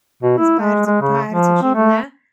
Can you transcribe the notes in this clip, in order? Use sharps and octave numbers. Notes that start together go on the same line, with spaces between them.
B2
E4
G#3
G#3
C#3
F3
C4
A3